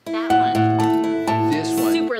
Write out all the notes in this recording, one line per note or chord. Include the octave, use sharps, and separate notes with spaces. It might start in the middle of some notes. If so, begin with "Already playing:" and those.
E4
A2 F#5
A2 F#5
A3 A5
E4
A2 A5
A2
A3